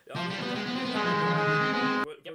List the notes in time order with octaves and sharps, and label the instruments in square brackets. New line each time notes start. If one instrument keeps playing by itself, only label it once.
[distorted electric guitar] F3
G3
C4
B3
G#3
B3
C4
B3
[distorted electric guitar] G3 [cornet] G#3
[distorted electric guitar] F3
D#3
F3
[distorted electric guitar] D#3 [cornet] G#3
[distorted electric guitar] D#3
C4
[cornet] G#3 [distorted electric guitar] B3
[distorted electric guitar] C4